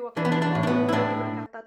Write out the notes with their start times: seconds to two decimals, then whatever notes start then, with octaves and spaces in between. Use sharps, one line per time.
0.17 E3 D4
0.25 B3
0.32 D4
0.42 D4
0.55 A2
0.63 D4
0.67 B3
0.89 E4
0.93 A2 D4